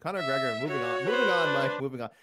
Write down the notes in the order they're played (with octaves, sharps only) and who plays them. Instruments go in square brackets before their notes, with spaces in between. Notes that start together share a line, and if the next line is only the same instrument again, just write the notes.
[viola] E5
F#4 C#5
[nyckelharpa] B4 C5
[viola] D4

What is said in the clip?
Conor McGregor. Moving on. Moving on, Mike. Moving on.